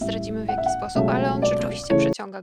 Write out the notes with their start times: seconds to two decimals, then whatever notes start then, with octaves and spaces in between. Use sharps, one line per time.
0.01 A1 A2 G3 E5
0.48 F#5
0.58 E5
0.66 F#5
0.95 C#2 B2 F#3 A3 E5
1.42 D5
1.90 C#3 E3 A3 C#5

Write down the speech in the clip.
zdradzimy w jaki sposób, ale on rzeczywiście tak. przeciąga